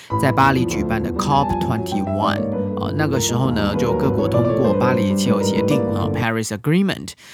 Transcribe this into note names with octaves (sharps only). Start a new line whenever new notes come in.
A1 B5
E3
E2
F3
D2
F3
E2
G3
E2 G#5
A5
F3 G#5
F#2
F#3
G2 G5
G3 E5
G#2 D5
A#3 C#5
G2 B4
A3
G1
E3
C#2 A#4
G#3
D#2
G3
D#2 B4
F#3 A#4
G#1 B4
E3 C#5
A#2 D5
D5
A3 C#5
G2 C5
B4
F#3 C5
G2
G3
G#2 B4
G3 A#4
A2 B4
A#3 D5
G1
D3